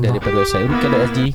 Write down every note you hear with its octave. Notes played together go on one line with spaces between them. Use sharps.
G4
A#3 B3 E4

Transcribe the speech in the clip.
daripada website rukia.sg